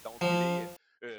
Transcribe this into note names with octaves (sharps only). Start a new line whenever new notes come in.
F3